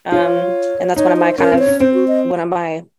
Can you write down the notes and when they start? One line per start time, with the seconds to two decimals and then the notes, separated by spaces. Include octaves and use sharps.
0.12 F4 C#5
0.96 D#4 C#5
1.17 C5
1.38 C#4 A#4
1.52 C4
1.59 C#5
1.67 C#4
1.80 C4 C5
1.94 F#4
2.08 D#5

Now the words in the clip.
Um, and that's one of my kind of one of my